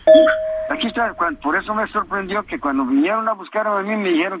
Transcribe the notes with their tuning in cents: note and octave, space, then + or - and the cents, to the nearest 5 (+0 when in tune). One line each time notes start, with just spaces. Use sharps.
D#5 +25